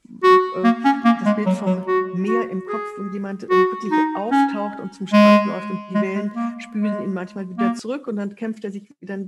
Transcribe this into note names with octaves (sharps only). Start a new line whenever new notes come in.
F#4
A#3
C#4
A#3
G#3
F#3
F#3
F#4
F#4
G#4
F#4
D#4
C#4
G#3
G#3
G#3
A#3
G#3
A#3